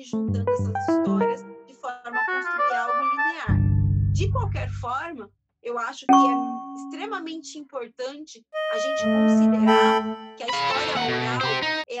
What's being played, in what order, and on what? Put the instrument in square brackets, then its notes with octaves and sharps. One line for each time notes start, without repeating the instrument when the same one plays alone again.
[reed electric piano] A3
G2
B4
G2
G5
E4
G3
A#4
[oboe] A5
F#4
F4
D5
F#5
D5
D6
A5
[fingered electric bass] G1 C2 G2 D3
[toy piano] C#4 C#6
[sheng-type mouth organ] D#5
[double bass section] A3
[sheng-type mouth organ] A4 G5 B5
[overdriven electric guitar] F5 B5
A4 C5
D#2 F#5
B2
G4 C5
D#4